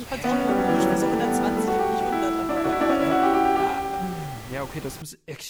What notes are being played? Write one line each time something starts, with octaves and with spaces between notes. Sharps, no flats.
B3
C#4
B3
G3
F#3
E3
F#3
E3
G3
A3
B3
B3
B3
A3
F#4
G4
F#4
E4
D4
E4
F#4
E4
D4
C#4
E4
F#4
G4
G4
G4
G4